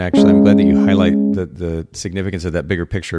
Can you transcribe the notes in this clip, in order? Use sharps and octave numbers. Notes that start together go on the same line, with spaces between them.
G#3 C#4